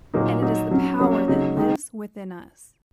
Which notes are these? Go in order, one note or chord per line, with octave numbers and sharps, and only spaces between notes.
A#2 F#3 A#3 D#4
F#3 D#4
F#3 C#4
F#3 A#3 C#4
C#3 F#3 D#4
D#3 G#3 D#4